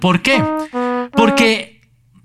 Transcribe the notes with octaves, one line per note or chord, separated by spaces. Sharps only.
D#4
B3
C#4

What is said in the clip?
¿Por qué? Porque